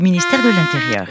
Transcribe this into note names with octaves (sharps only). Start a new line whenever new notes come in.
F4
D#4